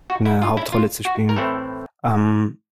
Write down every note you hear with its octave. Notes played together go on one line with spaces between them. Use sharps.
F#4
E4
F4
E4
F4
F#4
A#4
A2 E3 A3 C4 E4 A4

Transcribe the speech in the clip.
eine Hauptrolle zu spielen. Ähm,